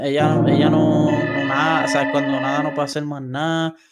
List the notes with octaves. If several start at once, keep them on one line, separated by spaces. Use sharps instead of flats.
A#2 D#3 F3 C#4 D4 F4
C#4 D#5 A5 B5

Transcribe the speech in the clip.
Ella, ella no, no nada. ¿Sabes? Cuando nada no puede hacer más nada.